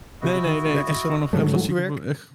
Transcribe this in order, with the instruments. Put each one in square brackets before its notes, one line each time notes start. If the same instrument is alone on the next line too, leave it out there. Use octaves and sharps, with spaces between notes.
[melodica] E4 F#4 D#5
[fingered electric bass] G#2 F#3 A3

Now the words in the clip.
Nee, nee, nee. Ja, het is gewoon nog een boekwerk.